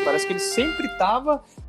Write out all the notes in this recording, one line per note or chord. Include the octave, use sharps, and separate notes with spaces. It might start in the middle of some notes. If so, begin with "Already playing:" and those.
Already playing: G4
F5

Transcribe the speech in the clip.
Parece que ele sempre estava